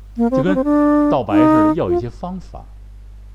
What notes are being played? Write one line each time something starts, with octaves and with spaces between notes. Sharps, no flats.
A#3
C4
D4
C4
D4
D#4
F4